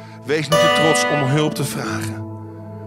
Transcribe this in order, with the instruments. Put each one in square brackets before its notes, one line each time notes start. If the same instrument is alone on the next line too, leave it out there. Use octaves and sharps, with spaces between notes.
[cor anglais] B3 [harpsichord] D5